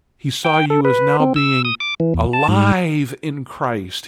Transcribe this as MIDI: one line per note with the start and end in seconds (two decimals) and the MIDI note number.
0.45 0.65 79
0.70 0.80 69
0.85 1.17 71
1.20 1.33 60
1.36 1.62 88
1.65 1.75 87
1.80 1.94 86
2.00 2.14 52
2.14 2.26 40
2.33 2.47 81
2.48 2.72 44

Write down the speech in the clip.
He saw you as now being alive in Christ.